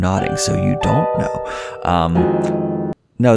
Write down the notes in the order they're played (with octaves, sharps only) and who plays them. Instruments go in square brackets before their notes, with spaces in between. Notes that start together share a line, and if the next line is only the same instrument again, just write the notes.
[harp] G4 D5 F#5 G5
B4 D#5 A5
A#4 A5
D6 E6
F2 D#3 G#3 E4 F#4 G#5